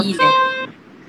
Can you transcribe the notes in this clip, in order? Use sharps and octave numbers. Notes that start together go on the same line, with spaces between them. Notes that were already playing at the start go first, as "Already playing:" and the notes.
C5